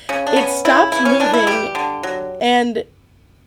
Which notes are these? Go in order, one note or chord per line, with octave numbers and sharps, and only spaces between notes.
C#3 C#4
D4
B3 C#4
C#3 E4
E3 E4
C#4
E3 D4
E4
G3 G4
D3
F#3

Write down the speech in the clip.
It stopped moving and